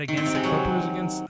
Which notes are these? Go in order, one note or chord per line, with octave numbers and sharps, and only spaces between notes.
D#3
C4
C3
G#3
F#3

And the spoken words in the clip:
against the Clippers against